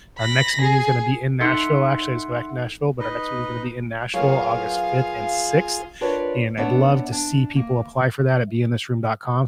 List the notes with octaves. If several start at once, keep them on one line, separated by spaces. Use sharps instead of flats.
B5 A#6
G#4
D#4 A4 E5 F#5 C6
D#4 B4 D#5
F#3 A#3 B3 F4 G#4 F5
D4 F4 A#4 B4 C#5 D5
B3 D4 C#5 E5 F#5
D4
A#3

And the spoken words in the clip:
Our next meeting is going to be in Nashville. Actually, I just go back to Nashville, but our next meeting is going to be in Nashville, August 5th and 6th. And I'd love to see people apply for that at beinthisroom.com.